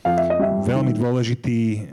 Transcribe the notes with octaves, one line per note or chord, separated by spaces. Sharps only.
F2 F5
E5
D#5
G3 E5
D#3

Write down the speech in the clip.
veľmi dôležitý,